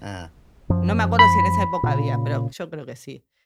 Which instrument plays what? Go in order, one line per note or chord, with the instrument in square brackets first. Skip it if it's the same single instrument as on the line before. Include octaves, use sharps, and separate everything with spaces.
[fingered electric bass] F#2 F3
[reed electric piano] B5
[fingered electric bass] A#2 C#3